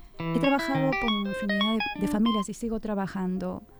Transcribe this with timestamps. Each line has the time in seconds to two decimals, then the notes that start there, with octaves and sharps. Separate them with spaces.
0.20 E3
0.44 C#5
0.59 E4
0.75 D#3
0.92 G4
1.08 C#6
1.25 C5
1.49 D#5
1.61 C#6
1.80 G#5
1.96 D4
2.26 C6